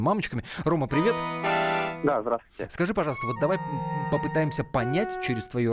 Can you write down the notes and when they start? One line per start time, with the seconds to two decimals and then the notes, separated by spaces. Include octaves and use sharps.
0.93 E3 B3 B4 D#5 A#5
1.44 G3 G#3 D4 E5 F5 A5
3.11 C#6
3.35 D#3 F3 A#5
4.77 F#4 F#5